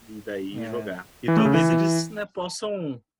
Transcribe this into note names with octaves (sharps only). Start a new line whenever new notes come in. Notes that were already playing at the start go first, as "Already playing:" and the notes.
E3
A3
C#3
E3